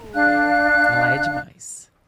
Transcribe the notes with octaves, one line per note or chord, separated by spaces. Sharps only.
D4 F5 F#6